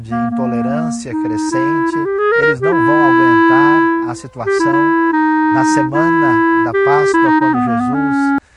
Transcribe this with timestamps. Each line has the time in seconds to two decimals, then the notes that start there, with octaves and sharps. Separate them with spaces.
0.10 A#3
0.31 A#3
1.11 D#4
1.51 E4
1.91 E4
2.05 G4
2.18 G#4
2.32 A#4
2.42 A#4
2.62 G4
2.72 E4
4.46 G4
4.59 E4
4.73 E4
5.13 D#4
5.93 E4
6.73 G4
7.14 E4
7.27 D#4
7.40 D#4
7.54 B3
7.67 A#3
7.80 B3
7.94 C#4